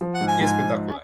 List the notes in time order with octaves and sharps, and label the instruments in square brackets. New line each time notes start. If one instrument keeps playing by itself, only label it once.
[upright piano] F3
[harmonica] F#5
[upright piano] G#2
[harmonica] G#5
[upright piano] G#2 [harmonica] G#5
[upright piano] G#2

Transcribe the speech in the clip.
espetacular.